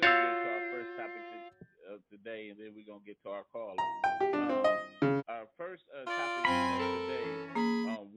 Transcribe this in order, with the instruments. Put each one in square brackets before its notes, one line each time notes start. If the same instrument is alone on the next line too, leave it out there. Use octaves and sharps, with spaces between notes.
[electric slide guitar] F4 [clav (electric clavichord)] F#4 C#5 F5 [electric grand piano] E6 G6 A6
[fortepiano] A#5
G5
G4
D4
C4
D#5
C#3
[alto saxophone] F4 [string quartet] D5
[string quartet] F#2 C4 G#5 [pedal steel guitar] B5
[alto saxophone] A4 [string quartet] A#4
[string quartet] E3 C#4
[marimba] A#3 [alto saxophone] G#4 [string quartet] B5